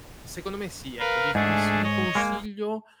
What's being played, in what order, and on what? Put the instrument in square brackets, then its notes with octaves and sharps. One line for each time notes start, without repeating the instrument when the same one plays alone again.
[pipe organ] A#4 B4 F5
[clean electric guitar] G#2 [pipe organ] A3 D4 G#4
[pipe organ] C#5 D#5
[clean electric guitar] G#3 A#3